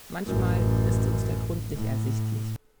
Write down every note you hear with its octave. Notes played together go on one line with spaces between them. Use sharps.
A1 F#2
A2